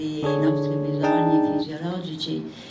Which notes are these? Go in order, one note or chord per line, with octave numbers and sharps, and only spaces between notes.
D3 D4 G#4 C#5
D4 D#4 G#4 G5 A5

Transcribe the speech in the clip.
i nostri bisogni fisiologici